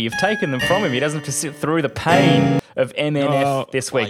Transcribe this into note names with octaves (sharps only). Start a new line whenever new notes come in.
G#5
D3 D5 A#5
G2 A#2 C#3 E3 F#3 A#4